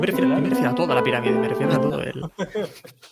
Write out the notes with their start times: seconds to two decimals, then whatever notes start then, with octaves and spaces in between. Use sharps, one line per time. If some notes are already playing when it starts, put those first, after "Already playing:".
0.13 C4 B4
0.51 B3 B4
0.89 A3 B4
1.26 A3 G4
1.63 C4